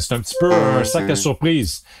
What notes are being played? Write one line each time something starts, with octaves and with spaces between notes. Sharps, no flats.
C5
A2
G2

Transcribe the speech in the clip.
C'est un petit peu un sac à surprise.